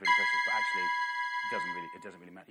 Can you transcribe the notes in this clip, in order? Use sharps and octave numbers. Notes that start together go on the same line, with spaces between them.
B5 G#6 C7